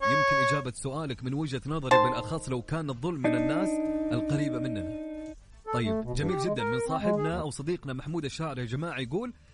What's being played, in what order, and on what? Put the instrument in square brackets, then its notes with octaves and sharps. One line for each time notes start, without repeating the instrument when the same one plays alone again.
[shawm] C#5
[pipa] D#3 C5 A5 C6
[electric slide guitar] D4 D#4
[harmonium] A4
A3
B2
G2
G4
G#3
A#4
C4
G#3
G#4
D#2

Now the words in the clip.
يمكن إجابة سؤالك من وجهة نظري بالأخص لو كان الظلم من الناس القريبة مننا. طيب جميل جدا. من صاحبنا أو صديقنا محمود الشاعر يا جماعة يقول